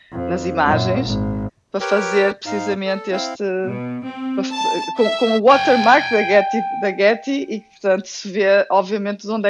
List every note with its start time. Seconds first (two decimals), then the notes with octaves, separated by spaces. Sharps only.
0.12 F2
0.65 F#2 A#2
1.05 G#1
1.80 G4 A#4 B4 C#5 G5
2.46 G#2 D#4 F5
2.85 A4
3.11 C4 E4 F5
3.65 B2
4.04 C4
4.52 A5
4.98 E5
5.51 G5 G#5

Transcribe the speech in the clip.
nas imagens para fazer precisamente este com, com o watermark da Getty, da Getty e portanto se vê obviamente de onde